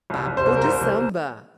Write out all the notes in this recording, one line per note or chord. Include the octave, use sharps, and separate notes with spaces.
C2
C2
C5
C2
A#4
C2 C5
C2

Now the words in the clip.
Papo de Samba.